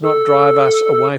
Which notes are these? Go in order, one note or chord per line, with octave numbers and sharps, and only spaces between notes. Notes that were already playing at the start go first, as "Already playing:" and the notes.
A4